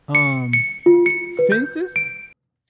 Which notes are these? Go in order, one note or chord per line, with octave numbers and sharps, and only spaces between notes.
C#7
C#7
F4
C#7
B4
G6
D7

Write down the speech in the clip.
Um, fences.